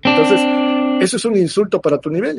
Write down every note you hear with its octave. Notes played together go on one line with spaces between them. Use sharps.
C4 D4